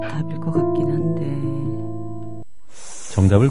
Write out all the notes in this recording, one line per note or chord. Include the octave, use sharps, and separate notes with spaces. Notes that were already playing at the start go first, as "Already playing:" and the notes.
Already playing: A2 E4
E3
E3
A2 F4
A2
E3
E3
A2
A2